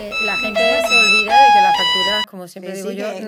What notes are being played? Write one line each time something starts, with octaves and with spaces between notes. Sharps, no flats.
E6
E5
E6
G#5
B5